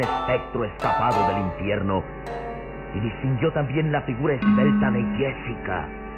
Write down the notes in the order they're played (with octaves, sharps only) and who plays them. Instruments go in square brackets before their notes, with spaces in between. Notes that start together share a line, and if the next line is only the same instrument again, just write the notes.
[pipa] C3 E3 F#4 A4
D3 E5 A5
F4 G#4 A4 D5
A#3
[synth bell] G#3